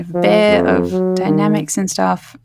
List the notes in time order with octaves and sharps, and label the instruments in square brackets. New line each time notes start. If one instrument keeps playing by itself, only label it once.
[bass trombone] F3
F2
F#3
D#3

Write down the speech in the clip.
of bare of dynamics and stuff?